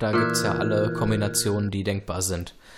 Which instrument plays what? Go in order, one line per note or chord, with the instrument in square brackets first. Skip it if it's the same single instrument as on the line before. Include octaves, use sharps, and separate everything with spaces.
[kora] A#2 E5 [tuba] E3 [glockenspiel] F6 F#6 G#6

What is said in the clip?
Da gibt es ja alle Kombinationen, die denkbar sind.